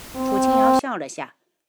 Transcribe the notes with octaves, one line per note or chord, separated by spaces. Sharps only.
C4